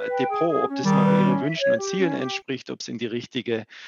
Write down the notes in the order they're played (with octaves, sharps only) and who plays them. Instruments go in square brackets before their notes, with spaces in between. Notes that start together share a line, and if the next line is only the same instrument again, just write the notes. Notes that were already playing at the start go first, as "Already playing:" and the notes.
Already playing: [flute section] B4
G5
G#4
G#4
C#4
[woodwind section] D#3 G3 [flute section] G#4
[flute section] B4
C#4
E5
C#5
G4
C#4
G4